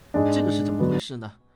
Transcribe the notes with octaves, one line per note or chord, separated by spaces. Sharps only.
G#2 G#3 D4
D3 F#3 B3